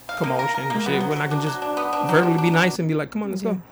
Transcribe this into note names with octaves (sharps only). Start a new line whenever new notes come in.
F5
A#3
A#4
A#4
A#3
B3
F#3
F#3
D4
F#3
D4
B3
D4
F#3
D4
D4
F#3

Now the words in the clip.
commotion and Mm-hmm. shit when I can just verbally be nice and be like, come on, let's go.